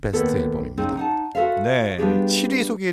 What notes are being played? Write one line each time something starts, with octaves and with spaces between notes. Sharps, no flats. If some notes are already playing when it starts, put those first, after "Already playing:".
D#2 A2 B3 A4
C#3 C4 D#4 G#4
D#4 F#5 A5
F#4 G4 A4 C5 E5 F5
G3 B3 D4 F4 G4 G#4